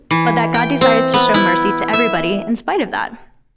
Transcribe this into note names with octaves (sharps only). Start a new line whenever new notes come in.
E3
G5
C4
B3
E4
E5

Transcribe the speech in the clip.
but that God desires to show mercy to everybody in spite of that.